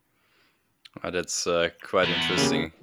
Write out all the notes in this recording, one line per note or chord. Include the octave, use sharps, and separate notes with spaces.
E2 B3
C#3 A#3 G4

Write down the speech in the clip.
Uh, that's uh, quite interesting.